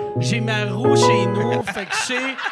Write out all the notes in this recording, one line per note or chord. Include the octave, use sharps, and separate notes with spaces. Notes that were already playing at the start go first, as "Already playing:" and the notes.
Already playing: G#4 G#5
B2
A#2 G#4 G#5
B4 B5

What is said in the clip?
j'ai ma roue chez nous, fait que je sais,